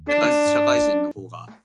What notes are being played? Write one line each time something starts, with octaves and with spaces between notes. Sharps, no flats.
D4